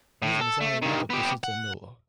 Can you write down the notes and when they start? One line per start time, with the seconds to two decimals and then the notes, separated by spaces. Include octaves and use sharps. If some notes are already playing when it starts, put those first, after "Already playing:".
0.22 A2
0.41 A4
0.61 A3
0.82 G2 D#3
1.10 B3 G4
1.44 F#5